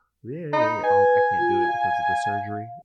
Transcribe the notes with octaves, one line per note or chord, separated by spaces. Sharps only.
D#4 B5
B4 G#5
F4
F5